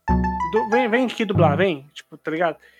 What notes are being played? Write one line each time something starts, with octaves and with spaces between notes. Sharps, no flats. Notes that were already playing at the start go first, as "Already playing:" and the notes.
C#2 B2 F#3 A5
A5
B5
A5
G#5
G#2 D#3 F#3